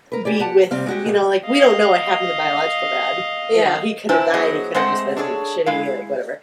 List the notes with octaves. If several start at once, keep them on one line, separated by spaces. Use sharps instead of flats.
A#4 B4
G4 G#4 D5
G4 F#5 A5
C3 G3 C4 F5
G#3 F#4 G4
A#2 G#3
D#5 F5
A#2 D4 E4 B4 C5 G#5
F#3 B3 G#4 C5 D#5 F#5
G#3 A3 C4 C5 D#5 F#5
D4 G#4 A4 C#5
G#3 E4 F5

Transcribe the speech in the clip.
be with. You know, like we don't know what happened to the biological dad. You Yeah. know, he could have died. He could have just been shitty, like whatever.